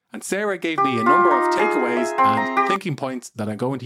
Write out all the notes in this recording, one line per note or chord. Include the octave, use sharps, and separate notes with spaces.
G4
F4
D#4
G#4
E5
C4
A#5
G4